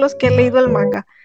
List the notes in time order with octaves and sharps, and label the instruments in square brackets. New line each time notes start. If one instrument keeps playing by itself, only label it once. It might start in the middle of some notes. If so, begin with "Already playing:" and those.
Already playing: [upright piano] C#5
[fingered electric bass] G#2 D#3 G#3 B3
[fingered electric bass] D#3 G#3 [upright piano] B4